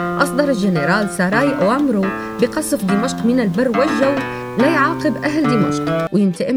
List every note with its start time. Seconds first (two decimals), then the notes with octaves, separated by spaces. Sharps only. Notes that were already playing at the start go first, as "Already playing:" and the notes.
Already playing: F3
0.75 F3
1.32 D3
1.46 C3
1.61 G2
2.03 A2
2.88 F2
3.74 G2
3.88 A2
4.02 B2
4.17 B2
4.59 C3
5.44 D3
5.87 E3